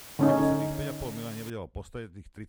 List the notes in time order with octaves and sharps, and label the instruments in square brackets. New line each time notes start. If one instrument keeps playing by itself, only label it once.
[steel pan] D3 C#4 D#4